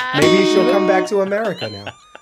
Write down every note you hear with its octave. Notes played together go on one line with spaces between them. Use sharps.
D#4 F#4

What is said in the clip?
Maybe she'll come back to America now.